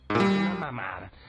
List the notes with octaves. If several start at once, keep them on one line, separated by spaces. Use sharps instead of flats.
G#2
A#2
G3